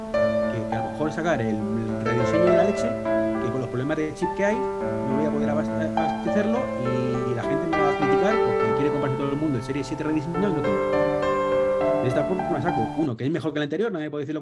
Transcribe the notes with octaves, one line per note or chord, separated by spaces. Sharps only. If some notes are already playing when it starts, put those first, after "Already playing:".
Already playing: A3
A2 D5
A2
A2 G5
A3
A2
G3
A2
A4
A2 C5
D5
G3 E5
A2
A2 E4
G3 G4
G3
G3
G3 A5
G3
A2
A3
A2
A2
A3 G5
A2 D5
A2 C5
G3 A4
G3 G4
G3 E4
G3 G4
G3 G4
G3 A4
C3 A4
A3
C3
C3
C3
C3
D3 A4
G3 C5
D3 D5
G3 C5
G3 C5
D3 E5
A3 E5
D3 G5
D3 G5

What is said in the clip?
que, a lo mejor sacar el, rediseño de la leche, que con los problemas de chip que hay, no voy a poder abastecerlo y la gente me va a criticar porque quiere comprarse todo el mundo el Serie 7 rediseñado y no tengo. De esta forma saco uno que es mejor que el anterior, nadie puede decir lo